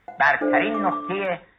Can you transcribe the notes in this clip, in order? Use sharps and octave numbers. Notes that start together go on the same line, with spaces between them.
F#5
E5
D4 A4 C5 D5
E5
D6
D6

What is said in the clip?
برترین نقطه